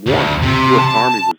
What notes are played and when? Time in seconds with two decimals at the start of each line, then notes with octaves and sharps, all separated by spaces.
0.07 D2
0.42 C3
0.78 A5